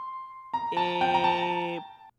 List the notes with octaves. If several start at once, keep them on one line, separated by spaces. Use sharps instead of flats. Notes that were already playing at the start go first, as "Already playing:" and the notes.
Already playing: C6
A#5
A5
G5
A#5
A5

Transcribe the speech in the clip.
Eh,